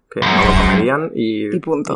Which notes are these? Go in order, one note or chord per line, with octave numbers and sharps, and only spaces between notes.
C2 F#2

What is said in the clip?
que no lo comerían y, Y punto.